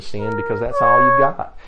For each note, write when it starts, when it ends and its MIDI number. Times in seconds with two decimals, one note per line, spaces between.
0.20 0.61 70
0.74 1.26 73